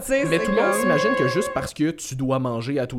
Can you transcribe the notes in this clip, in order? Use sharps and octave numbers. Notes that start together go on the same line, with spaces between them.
C5 C#5